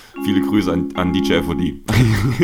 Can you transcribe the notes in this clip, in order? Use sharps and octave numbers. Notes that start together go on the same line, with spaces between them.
G#3 C#4 F4
G#3 C#4 F4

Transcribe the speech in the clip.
viele Grüße an, an DJ FOD.